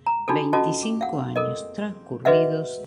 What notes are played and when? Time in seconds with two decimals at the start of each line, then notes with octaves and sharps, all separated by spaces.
0.07 A#5
0.28 D4 D#4 F4 F#4 G#4 A4
0.53 C#4 F4 F#4 A4 D#5 A5
1.01 F5 F#5
1.36 A4 A#4 D#5
2.25 F#4 G#4 B4 D#5 E5 F#5